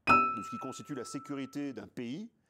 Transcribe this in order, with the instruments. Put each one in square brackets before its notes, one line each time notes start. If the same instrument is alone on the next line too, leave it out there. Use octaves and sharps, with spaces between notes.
[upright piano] E6 D#7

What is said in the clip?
de ce qui constitue la sécurité d'un pays,